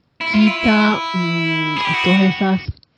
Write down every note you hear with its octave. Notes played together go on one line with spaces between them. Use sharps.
E4
F4
E4
G#4
G4
F#4